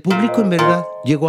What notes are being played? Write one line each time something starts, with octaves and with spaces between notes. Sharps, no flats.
A#2 A4
C5 D#5
A4
A#2
C5 D#5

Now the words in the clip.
público en verdad llegó